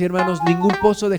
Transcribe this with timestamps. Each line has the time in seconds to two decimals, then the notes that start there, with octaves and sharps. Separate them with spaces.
0.19 F4 G#5
0.40 G#5
0.46 F#4
0.61 A5
0.70 F#4
0.73 G4
0.81 A#5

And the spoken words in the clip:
y hermanos, ningún pozo de